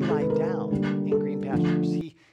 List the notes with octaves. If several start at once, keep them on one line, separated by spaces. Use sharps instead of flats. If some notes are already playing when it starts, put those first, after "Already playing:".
Already playing: C3 D#3 G#3
A4
B4
A#4
D3 G3 A#3
A4
D3 F3 A3